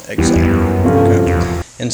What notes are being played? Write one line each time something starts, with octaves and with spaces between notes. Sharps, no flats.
E2 E3 G3 B3
E2
F2
F#2
G2 C3 F3 A3 C#4 F4
F#2
F2
E2